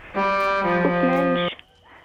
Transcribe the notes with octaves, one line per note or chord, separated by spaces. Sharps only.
G3
F3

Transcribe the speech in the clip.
Aus Mensch.